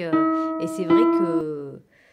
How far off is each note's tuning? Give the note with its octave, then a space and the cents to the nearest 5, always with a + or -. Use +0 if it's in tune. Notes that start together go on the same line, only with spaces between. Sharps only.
E4 -45
E4 +30